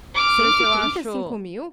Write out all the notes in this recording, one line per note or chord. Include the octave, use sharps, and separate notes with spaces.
D6 F6